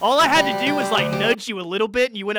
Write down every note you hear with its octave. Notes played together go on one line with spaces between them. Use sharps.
D2
G3
D2
G3
D3
D2
G3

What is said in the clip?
All I had to do was like nudge you a little bit and you went